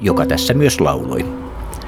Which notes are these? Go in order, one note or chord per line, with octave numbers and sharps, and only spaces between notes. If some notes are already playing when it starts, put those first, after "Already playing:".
D#2 C4 B4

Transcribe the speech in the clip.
joka tässä myös lauloi.